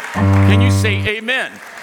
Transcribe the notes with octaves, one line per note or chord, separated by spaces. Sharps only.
G2